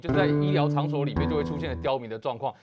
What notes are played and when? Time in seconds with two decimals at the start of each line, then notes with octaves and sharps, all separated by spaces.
0.09 C3
0.14 D3
1.16 E2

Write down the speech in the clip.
就是在医疗场所里面就会出现的刁民的状况。